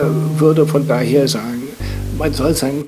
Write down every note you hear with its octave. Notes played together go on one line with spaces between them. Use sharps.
D#3
G1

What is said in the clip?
würde von daher sagen, man soll seine